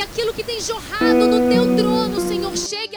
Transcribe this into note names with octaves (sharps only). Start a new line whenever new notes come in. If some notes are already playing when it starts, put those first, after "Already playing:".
B3 E4
F#3
F4